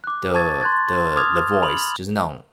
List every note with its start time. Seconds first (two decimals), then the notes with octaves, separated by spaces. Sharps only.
0.04 D6 F#6
0.34 A5 C#6 G#6 A6
0.61 C6 F#6 G#6 A6
0.87 C6
1.16 D6 D#6 F6 G#6 F7
1.62 B5 F7 F#7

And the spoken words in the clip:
的的 The Voice，就是那种。